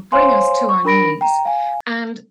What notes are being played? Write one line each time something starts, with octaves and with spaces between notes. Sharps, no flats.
C5 C#5 F5 G#5 C6
C#6
D4 A#4 B5 A#6 D7
G5 A#5
F5 G#5